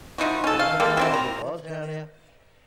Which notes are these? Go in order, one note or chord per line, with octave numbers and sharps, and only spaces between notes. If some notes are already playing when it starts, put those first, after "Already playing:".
F3 D#4 E4 F#4
C#4 A4
F5
G3 G#3 A#3 A4
F#3 C4 E4
A#5